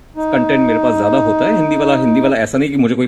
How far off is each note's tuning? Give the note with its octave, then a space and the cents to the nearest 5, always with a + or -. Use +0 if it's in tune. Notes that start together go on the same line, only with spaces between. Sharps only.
D#4 +10